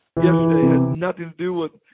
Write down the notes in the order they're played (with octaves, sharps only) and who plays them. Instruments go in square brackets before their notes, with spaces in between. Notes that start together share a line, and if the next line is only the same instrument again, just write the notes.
[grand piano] E3
E3
C3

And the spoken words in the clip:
yesterday, it has nothing to do with